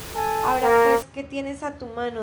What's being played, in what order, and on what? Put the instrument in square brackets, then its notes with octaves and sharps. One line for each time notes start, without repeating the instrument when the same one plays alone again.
[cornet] A4 [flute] G#5
[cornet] A#3 [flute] A#4